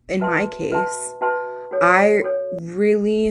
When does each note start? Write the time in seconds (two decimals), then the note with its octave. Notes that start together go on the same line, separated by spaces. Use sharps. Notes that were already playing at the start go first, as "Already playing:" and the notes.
0.20 F#4 B4 E5 A5 C6
0.71 F#4 B4 E5 A5 C6
1.21 F#4 B4 E5 A5 C6
1.71 F#4 A4 C#5
2.22 F#4 A4 C#5